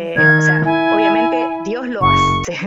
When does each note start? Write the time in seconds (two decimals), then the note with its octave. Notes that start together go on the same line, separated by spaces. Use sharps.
0.16 D#3 G#6
0.66 E4 G#5
2.01 F#1 C#6